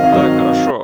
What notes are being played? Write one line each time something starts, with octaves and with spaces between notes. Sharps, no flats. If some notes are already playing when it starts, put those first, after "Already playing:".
Already playing: D#3 F#3 C4 D#5 F5
D#3 F#3 C4 D#5